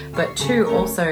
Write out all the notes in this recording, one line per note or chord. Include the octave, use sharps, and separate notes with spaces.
A#2 G3 C#6 C7
G2 C#3 G3 G#4 A4 C#6
A3 C#4 A#4 C#6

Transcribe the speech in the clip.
but two, also